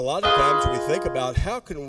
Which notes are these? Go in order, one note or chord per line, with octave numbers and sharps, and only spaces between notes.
F4 G#4 B4 D#5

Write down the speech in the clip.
lot of times we think about how can